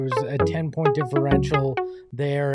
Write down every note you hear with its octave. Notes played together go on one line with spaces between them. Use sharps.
C5
A4
F#2 E3 G#4
G#4
F#4
E4
C#2 C#3 F#3 F#4
G#4
F#4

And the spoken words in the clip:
was a 10 point differential there